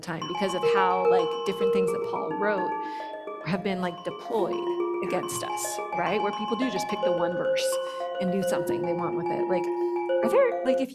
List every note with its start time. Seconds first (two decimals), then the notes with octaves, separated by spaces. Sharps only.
0.22 C6
0.35 G#5
0.49 C6
0.63 A#4
0.77 G#5
0.90 G#5
1.05 A#4
1.19 C6
1.33 C6
1.46 C6
1.61 A#4
1.75 A#4
1.88 G#4
2.02 G#4
2.16 G#4
2.31 D#4
2.44 G#4
2.58 D#4
2.72 G#4
2.85 D#4
3.00 D#5
3.13 D#5
3.27 G#4
3.41 D#5
3.55 F5
3.70 F5
3.83 C6
3.98 C6
4.11 G#4
4.25 F5
4.39 F4
4.53 C6
4.67 F4
4.80 G#4
4.94 G#4
5.08 G#4
5.23 C6
5.36 C6
5.50 G#5
5.65 D#5
5.78 G#4
5.92 G#5
6.06 C6
6.20 G#5
6.33 C6
6.48 C6
6.62 D#5
6.76 G#5
6.89 C6
7.03 C5
7.18 C5
7.32 C5
7.45 C5
7.60 C5
7.72 C6
7.87 C6
8.00 F5
8.15 C5
8.28 F5
8.42 C5
8.56 F4
8.71 F4
8.84 G#5
8.99 G#5
9.13 F4
9.26 G#5
9.40 F4
9.53 G#5
9.67 F4
9.81 F4
9.96 G#5
10.09 C5
10.23 G#4
10.37 G#4
10.52 F5
10.66 C5